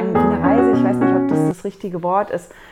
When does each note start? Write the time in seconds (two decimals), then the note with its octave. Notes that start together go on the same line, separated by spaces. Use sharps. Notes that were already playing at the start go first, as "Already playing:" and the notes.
Already playing: A3
0.15 E2 G#4
0.44 C#4
0.58 F#4
0.73 B2
1.01 C#4 F#4
1.31 D#3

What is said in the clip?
wie eine Reise, ich weiß nicht, ob das das richtige Wort ist,